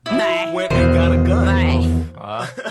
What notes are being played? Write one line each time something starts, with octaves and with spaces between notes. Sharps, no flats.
E4
E2 B2 D#3 C5